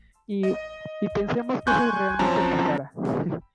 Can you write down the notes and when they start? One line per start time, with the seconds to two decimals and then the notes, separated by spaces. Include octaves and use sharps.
0.43 D#5
1.67 G#5 C6 C#6 F#6 G6
2.19 F#2 F3 C4 C#4 A5 A#5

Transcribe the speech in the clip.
Y, y pensemos que eso realmente pasara.